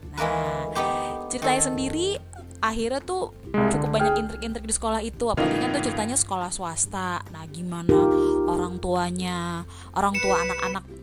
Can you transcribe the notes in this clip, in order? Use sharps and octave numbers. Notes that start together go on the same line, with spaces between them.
E3 G#3 A#3 A#4 B4
B3 D#4 G4 C5
D#3 A4
C2 G#3
D3
G#4 G5 F6
A2 C#3 E3 A#3 D#4 F4
D#4 F4 G4 A#4
B4 C#7 E7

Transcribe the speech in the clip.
Nah ceritanya sendiri akhirnya tuh cukup banyak intrik-intrik di sekolah itu. Apalagi kan tuh ceritanya sekolah swasta. Nah gimana orang tuanya orang tua anak-anak